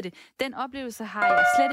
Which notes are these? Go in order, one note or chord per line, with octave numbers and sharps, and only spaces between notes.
F5
D5
F5